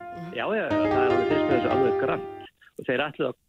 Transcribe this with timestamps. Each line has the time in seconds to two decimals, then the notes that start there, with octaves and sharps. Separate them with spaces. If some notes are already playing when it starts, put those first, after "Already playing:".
Already playing: F4
0.71 D#4
0.85 G#4
0.91 G4
1.10 F4
1.31 D#4
1.51 F4
1.71 G4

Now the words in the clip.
Já, já, já, það er alveg fyrst með þessu alveg grant og þeir ætlu að